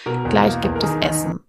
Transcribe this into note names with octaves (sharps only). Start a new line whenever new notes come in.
B2 A#4
E2
A#3
E2
A#4
D#3 G#4
D#3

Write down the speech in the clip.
Gleich gibt es Essen.